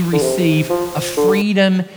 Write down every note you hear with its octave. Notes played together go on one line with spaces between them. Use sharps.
D3
C3
F3
D3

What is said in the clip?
receive a freedom